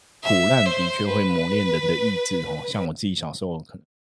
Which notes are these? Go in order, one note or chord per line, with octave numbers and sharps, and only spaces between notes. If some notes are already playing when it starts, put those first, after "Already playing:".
E5
C5
B4